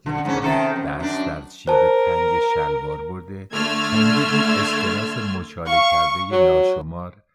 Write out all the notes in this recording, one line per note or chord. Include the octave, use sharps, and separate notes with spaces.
D3
G#2 C#4
C3 D#3 A4
F#2
F#2 D4
A#4 C5 A5
D3 A3 C6 E6 F6 G#6
F5 C#6
F#3